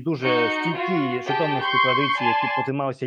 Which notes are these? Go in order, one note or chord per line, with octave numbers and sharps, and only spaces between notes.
D#4 F#4 G6 C#7
F4 F#4
G4 G#4 G5 A5
C6 C#6 G6
D5 G#5 A5 C6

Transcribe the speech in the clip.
дуже стійкі житомирські традиції, які потрималися